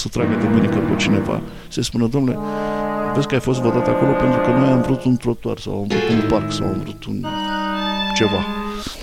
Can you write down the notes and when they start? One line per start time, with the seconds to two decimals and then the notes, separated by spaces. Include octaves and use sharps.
0.19 G2 A#2 D#3 E3
2.29 D3 G#3
3.51 E2 F3 G#3 D4
5.90 F4 F#4 G#4 A4 G5
6.10 A2 D#3 G#3 E4
7.24 G3 D#4 F#6
7.74 A5
8.22 G#3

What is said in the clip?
să tragă de mâinică pe cineva, să spună, domnule, vezi că ai fost votat acolo pentru că noi am vrut un trotuar sau am vrut un parc sau am vrut un ceva.